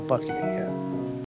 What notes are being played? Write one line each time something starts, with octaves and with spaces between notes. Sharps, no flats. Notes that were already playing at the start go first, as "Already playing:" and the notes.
Already playing: D#3
D#3
F#5
F#3 E5
C#3
B2